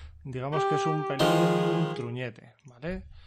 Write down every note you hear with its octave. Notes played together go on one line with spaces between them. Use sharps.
G4
D#3 F3 G#3 G#4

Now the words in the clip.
digamos que es un pelín truñete, ¿vale?